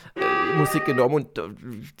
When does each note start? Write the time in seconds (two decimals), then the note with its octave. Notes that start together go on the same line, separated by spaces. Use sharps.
0.17 G4 G#4
0.66 D#5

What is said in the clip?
Äh, Musik genommen und äh,